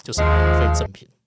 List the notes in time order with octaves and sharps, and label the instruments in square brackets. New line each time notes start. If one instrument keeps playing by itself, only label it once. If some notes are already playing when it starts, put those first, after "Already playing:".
[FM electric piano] D#2 [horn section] F3 G#3